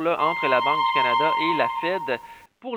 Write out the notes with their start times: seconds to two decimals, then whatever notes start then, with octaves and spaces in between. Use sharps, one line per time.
0.17 A#5 C6